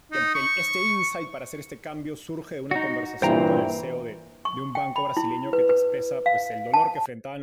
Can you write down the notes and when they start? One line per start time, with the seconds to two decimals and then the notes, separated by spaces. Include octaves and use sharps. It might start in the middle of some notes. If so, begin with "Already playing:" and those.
0.12 D#4
0.35 C#6
2.71 D#4 F#4
3.22 G2 A#2 E3 C5 G5 A#5
4.45 C#6
4.75 G5
4.96 B5
5.17 E4
5.53 B4
5.69 B4
6.26 F5
6.74 A5